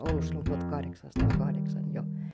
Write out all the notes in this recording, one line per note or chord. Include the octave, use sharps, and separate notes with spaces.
E2 D#3
F2
A1 F2
D#3 G3